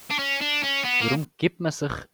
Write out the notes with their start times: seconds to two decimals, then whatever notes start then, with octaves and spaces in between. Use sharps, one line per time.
0.11 D4
0.19 C#4
0.41 D4
0.63 C#4
0.84 B3
1.01 A#3